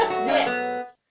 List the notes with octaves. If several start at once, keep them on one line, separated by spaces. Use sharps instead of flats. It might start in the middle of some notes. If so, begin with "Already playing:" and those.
Already playing: G#2 F#3 A3
F#4
C#4
B3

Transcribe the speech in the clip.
Yes,